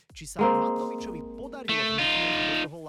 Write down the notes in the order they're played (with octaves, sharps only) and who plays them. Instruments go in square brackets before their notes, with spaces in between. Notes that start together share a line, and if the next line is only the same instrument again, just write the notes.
[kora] G#3 A#3 C4
[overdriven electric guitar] A3
D#4 F4